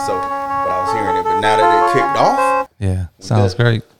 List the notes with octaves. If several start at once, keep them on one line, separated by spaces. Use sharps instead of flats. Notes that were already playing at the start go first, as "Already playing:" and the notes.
Already playing: C#4
C#5
C#4
C#5
C#4
A4
A4
A4
A4
F4
C#5
C#4
C#4
C5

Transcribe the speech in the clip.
So, but I was hearing it. But now that it kicked off, yeah, sounds great.